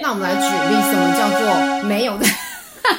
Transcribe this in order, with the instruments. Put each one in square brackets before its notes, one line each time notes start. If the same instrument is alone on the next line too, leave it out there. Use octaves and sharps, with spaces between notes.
[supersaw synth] C#4 F#5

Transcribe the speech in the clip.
那我们来举例，什么叫做没有的？